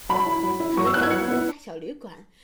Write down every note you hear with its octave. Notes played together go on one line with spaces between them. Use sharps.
F#3 B5
E4
F#3
E4
F#3 C#6
E6
B3 E4 F#6
G#6
F#3 C#7
B3 E4